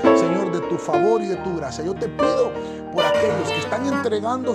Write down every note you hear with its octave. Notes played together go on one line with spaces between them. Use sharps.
C4 E4 A4 C#5
F4
C5 D5
A#4 B4 D5
A3
D#2 A#2
A#3 A4
B3
C#4